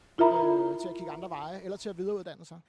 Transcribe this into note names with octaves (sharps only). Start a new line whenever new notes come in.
E4 F4 A#4 E5 A#5 B5